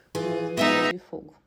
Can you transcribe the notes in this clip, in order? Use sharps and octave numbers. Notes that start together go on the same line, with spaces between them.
E3 F4 G#4
A#2 G#3 B3 D#4 E5